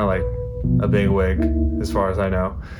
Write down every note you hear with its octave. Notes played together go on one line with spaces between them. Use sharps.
B4
B2 F3 B3
A#3 D#4 E4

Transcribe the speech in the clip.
of like a big wig as far as I know.